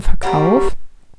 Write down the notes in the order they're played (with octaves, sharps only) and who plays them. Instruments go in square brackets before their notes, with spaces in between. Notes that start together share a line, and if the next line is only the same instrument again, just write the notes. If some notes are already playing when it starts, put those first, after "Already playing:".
[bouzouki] G3 A#3 C#4 F#4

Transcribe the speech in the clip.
Verkauf.